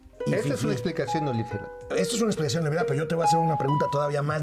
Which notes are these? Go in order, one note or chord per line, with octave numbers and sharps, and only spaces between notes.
B4
B4
G#5
B4
A#4
A#4
A#4
G#5
B5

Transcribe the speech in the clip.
Y Esta es una explicación neoliberal. Esto es una expresión neoliberal, pero yo te voy a hacer una pregunta todavía más